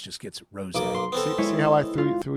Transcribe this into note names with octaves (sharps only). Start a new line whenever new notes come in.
B1 A#3 D6
C6
B3 C4 A4
G#3 E4 C#5
F4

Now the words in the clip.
just gets rose. See, see how I threw you, threw